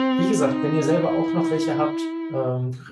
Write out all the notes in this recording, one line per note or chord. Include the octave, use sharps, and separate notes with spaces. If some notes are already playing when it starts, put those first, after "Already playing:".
Already playing: C4
D#4
E4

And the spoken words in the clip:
Wie gesagt, wenn ihr selber auch noch welche habt, ähm,